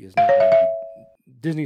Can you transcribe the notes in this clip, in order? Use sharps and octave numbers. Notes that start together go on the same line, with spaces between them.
F5
C#5
E5
E5